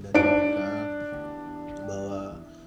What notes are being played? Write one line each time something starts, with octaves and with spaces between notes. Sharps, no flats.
D4 D7